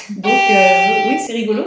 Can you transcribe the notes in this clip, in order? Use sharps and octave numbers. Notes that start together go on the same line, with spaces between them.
G4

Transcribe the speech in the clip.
Donc, oui, c'est rigolo.